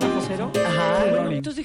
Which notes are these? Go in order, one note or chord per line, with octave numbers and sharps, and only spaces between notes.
G#3 B3 C4 F4 G4
C#3
A3 G#4 C5 D5